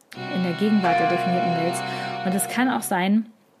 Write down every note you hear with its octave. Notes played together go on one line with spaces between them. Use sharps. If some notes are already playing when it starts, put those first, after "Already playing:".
C3 G3 F#4
A#3 F4 D6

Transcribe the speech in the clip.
in der Gegenwart der definierten Milz. Und es kann auch sein,